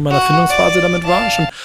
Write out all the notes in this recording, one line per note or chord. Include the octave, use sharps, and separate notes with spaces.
F#4
D5
F5 A5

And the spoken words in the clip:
meiner Findungsphase damit war. Schon,